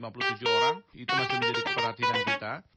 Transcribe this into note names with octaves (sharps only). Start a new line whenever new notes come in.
G4
A#4
F#4
G4
G4
A#4
A#4
G4
A#4
B4
B4
C#4